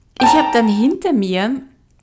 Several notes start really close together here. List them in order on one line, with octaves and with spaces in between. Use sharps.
G5 A5 A#5